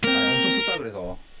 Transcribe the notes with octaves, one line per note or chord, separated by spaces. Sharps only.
A#3 C4 A#4